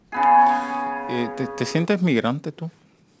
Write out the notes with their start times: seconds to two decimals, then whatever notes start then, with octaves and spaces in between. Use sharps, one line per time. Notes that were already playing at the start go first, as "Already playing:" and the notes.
0.12 C#3 B3 G#4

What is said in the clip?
Eh, ¿te, sientes migrante tú?